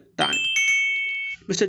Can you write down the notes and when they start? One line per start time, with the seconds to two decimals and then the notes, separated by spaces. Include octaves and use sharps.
0.21 G7
0.33 E7
0.44 G7
0.56 C#7
0.68 C#7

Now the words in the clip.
time. Mr.